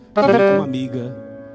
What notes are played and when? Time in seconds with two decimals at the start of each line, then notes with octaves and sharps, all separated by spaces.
0.17 G#3
0.22 C#4
0.27 G3
0.33 A#3
0.38 G3